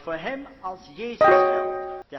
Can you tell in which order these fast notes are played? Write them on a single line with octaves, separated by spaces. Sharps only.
D#5 G5 F#4 C#5